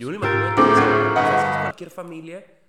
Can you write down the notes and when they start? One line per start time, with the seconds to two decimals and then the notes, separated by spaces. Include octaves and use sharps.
0.22 G#2 F4 G4 A#4 E6 A6
0.57 D2 A2 C4 D4 G#4 A4 D6
0.77 F#3 F4 A#4 C#6
1.16 G1 A#4 B4 D#5 F#5